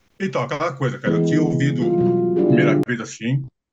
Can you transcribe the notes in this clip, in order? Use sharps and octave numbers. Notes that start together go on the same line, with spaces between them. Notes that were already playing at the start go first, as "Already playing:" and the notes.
E3 G#3 B3
G3 F4
B2 F#3
G3 D4 E4 F4 G4 G#4
D3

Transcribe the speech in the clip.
Então, aquela coisa, cara, eu tinha ouvido a primeira vez assim,